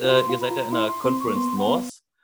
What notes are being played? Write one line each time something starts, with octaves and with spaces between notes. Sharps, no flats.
F4
F#4 C6
F4
B5
A#5
F4
E4 C6
C6
C4 C6
C#6
A#3
B3 C6
F#5
B3 F5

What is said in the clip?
Äh, ihr seid ja in der Conference North